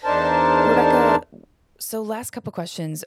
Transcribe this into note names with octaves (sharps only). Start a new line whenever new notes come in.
E2 D4 D#4 A#4 C5 A5